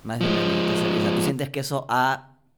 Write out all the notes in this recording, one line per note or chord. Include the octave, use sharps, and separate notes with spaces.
F3 G#3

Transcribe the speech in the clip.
Más de un año. Y te hace- o sea, tú sientes que eso ha